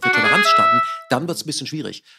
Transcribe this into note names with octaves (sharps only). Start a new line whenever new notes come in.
F#4
D4
G#4
G#4
E5